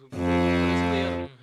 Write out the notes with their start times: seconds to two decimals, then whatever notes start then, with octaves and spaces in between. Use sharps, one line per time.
0.16 F2 F3